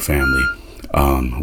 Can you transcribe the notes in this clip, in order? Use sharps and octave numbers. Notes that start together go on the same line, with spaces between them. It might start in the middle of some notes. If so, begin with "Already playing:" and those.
F6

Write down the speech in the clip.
family. Um,